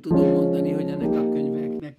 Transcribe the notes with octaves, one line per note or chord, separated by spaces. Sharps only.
F3 G#3 C#4
A#3 D#4 G4